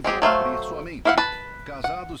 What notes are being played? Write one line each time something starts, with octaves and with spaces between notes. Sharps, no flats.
G#3 C4 G4 G#4
F#3 A3 C5 F5
E4 F5 F#5
B4 A5
F#5